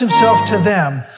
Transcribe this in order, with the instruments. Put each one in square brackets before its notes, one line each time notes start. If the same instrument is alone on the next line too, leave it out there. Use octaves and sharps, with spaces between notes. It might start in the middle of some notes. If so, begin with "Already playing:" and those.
[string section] G#2 D#3 F#3 A#3 C#4 A#4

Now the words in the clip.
himself to them.